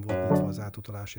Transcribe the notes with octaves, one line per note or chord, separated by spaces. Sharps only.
F#2
D3 F#3 D4 F#4 D5